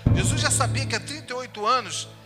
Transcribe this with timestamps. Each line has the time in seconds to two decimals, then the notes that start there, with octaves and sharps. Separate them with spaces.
0.05 D2 A2 C4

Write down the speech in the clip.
Jesus já sabia que há 38 anos